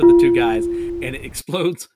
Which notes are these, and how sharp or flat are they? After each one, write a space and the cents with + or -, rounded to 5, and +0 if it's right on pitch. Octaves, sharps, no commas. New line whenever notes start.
F4 -25